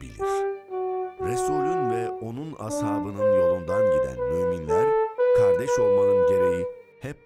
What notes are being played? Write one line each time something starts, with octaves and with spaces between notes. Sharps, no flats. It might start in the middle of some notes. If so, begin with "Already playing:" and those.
G4
F#4
F#4
D4
C5
C5
B4
A4
B4
B4